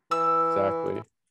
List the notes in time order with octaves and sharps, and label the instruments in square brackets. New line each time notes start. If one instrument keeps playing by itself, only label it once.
[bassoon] E3 [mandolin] E6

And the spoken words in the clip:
exactly.